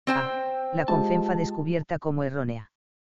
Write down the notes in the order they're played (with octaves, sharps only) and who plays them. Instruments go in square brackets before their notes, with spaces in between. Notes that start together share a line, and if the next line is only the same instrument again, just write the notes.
[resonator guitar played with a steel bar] C4 C5 G5
[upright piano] G#3 F4 G4 [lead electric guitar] A5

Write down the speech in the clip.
La confenfa descubierta como errónea.